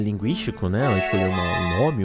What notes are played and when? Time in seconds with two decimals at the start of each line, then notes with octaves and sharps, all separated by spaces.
0.17 A3
0.79 F#4 A4 C#5 E5
1.30 E5 G#5 C6 D#6 A6 A#6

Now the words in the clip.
linguístico, né? Escolher uma, um nome,